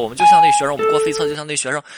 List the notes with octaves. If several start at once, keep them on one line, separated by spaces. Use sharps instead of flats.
G#5
A4